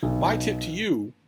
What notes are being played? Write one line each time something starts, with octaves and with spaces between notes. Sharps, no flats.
B1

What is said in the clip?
My tip to you